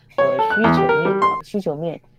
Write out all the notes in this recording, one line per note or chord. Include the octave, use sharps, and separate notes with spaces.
C#5
A4
F#6
E2
G4
A#4
G3
C6